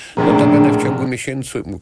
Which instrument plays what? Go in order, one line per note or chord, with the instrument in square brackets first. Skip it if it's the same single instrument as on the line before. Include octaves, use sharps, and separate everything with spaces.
[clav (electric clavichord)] A#1 A2 [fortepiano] F#2 C3 D#3 [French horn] D4 [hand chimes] G#4 A#5